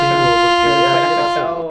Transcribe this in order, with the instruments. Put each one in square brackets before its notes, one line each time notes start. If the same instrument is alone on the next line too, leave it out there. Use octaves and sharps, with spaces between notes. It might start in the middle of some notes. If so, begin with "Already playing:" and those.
Already playing: [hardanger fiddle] F4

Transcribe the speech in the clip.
Sí, sea, bo, porque él fue el pasó, afectado.